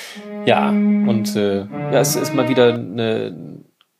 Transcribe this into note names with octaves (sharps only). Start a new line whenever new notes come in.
G#3
D3
D#4